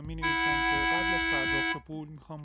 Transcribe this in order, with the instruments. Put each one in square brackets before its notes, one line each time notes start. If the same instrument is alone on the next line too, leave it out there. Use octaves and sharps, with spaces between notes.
[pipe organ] E4 F#5